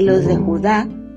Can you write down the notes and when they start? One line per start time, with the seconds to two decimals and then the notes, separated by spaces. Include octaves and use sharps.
0.07 C3
0.16 D3
0.25 E2
0.35 G3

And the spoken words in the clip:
los de Judá